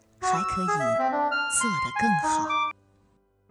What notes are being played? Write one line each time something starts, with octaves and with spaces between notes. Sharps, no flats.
F#4
E6
G#4
E5
C4
D4
F6
C6
G#5
D#4
D6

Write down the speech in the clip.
还可以做得更好。